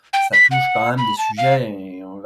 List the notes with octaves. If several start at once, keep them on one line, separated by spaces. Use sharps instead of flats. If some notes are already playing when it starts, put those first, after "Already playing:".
G5
B6
F#5
B5
A5
F5